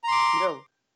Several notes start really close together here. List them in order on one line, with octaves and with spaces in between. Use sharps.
A#5 C6 D6